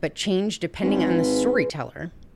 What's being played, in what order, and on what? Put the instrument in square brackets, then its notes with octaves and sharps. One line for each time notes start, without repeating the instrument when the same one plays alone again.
[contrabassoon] G#1 [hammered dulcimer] E3 G#3 C#4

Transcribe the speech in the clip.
but change depending on the storyteller.